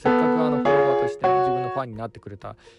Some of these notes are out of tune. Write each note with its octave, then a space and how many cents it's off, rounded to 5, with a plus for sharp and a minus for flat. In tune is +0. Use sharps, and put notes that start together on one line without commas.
B3 +0 A4 +0
F4 +0 G#4 +0 C#5 +30
F#4 +0 C#5 +0